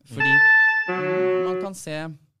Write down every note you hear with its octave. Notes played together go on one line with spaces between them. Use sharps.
A5
F#3